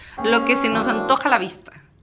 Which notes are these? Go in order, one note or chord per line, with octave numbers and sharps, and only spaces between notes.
A#3 C#4 G#4 G5
E3 F#3 A#3 C4 D4